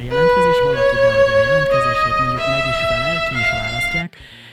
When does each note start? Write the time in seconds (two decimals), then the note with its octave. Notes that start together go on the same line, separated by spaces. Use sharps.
0.11 B4
0.75 C#5
1.72 D#5
2.37 E5
3.35 F5
3.66 F5